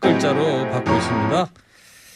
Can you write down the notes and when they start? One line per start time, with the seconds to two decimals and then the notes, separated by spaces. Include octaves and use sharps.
0.03 A2 F#3 G#3 C4 G4
0.86 F1 F2 A2 C#5 A#5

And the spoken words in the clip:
글자로 받고 있습니다.